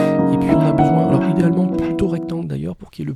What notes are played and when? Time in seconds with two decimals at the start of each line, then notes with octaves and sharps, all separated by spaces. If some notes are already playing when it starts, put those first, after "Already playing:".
Already playing: C#3 F#3 A#3 D#4 D#5
0.18 C#3 F#3 A#3 D#4
0.49 D#3 A#3 C#4 E4 E5
0.79 D#3 A#3 C#4 E4 F#5
1.10 F#3 C#4 E4
1.40 F#3 C#4 E4
1.70 E3 B3 E4